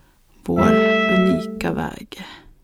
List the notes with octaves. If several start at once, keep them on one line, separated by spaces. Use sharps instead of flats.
G3 A3 E5